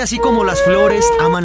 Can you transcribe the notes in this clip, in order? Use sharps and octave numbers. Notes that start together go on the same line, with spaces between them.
A#4
C#5
A#4